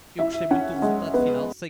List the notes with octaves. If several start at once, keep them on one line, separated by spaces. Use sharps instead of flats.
E4 E5
C#4 F#5
G#3
B3 B4